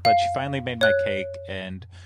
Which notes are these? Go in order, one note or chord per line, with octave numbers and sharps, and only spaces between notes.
F5
C#5 F#6